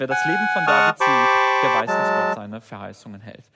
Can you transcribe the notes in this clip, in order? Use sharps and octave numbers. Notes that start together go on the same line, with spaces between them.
F#5 G#5
G#3 F#5 A5 C#6 D#6 F6
G4 C5 A5 B5 C#6 D6
F#3 G#3 A5